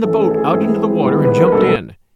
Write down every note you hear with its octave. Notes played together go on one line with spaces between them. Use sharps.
E3 A3 C#4 A4
G#4
A4
G#4
E3 G#3 C4 E4
D#3 G3 B3
B4
A#4
B2 G3 A#3 D4 A4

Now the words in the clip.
the boat out into the water and jumped in,